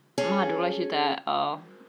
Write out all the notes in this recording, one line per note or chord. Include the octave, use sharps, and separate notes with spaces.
C#4 G#4 A4